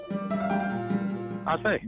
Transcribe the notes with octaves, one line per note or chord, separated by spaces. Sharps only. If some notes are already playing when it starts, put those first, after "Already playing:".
Already playing: D5
G3
G3 E5
F5
G3 G5
F5
A#2
G3
A#2
G3
A#2